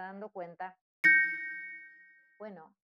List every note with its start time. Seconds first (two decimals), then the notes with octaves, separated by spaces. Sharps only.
1.04 G6 A#6 C#7